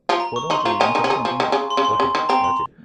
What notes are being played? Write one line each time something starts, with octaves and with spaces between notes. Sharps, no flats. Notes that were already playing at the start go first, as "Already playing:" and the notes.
F3 F4
A#5
C#6
D#3 D#4 C6
F3 F4 A#5
D#3 D#4 G#5
D#3 D#4
C#4
D#3 D#4
F3
D#3
C#3
C6
C#3
C6
C#3
D#3
C4 A#5
C6